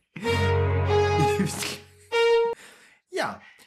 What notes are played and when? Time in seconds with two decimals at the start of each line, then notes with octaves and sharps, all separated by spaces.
0.25 F#2 C#3 G#3 A#4
0.88 G#4
2.12 A#4